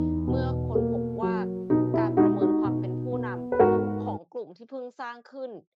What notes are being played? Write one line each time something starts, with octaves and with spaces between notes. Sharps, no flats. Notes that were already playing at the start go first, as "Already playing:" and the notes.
Already playing: E2 D#4
B2
A#3
F#3
B2 D#4
E4
G#3 D#4 F#4
D#4 F#4
B2
B3
B4
G#2 F#4 A#4